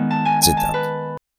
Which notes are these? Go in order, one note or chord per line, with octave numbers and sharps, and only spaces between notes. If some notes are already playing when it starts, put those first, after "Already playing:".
Already playing: D#3 G#3 B3 D#4
A5
G#5
G#5
A5
B4